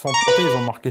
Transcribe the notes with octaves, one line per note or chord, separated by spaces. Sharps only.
C#6
A#5
D6
B4